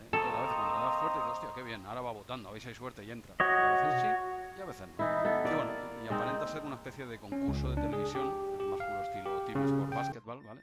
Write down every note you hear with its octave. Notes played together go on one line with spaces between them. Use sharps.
A#3 C4 A4 D#5 A#5 C#6 D#6
F#4 C#5 D#5
E3 D#4 E4
B3 E4 A4
A#3 D5
G#3 C4 D#4
C#4
C#2
D4
G#4
G4
G4
F5
G4
C#3
G5